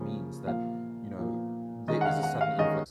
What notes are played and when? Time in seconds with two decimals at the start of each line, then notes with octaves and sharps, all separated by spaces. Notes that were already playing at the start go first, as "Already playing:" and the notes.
Already playing: C#3 F3 A#3 C#4
0.47 A#2 F3 A#3 F5
1.17 A#2 F3 A#3
1.88 D#3 G#3 C#4 D#5
2.01 F#5
2.05 F5
2.23 F#5
2.41 F5
2.58 D#3 G#3 C#4 D#5